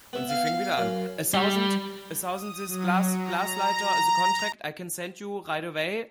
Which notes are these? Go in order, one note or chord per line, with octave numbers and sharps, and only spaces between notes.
B3 E5
F5
F#2
G3
D#6
F#3
A#5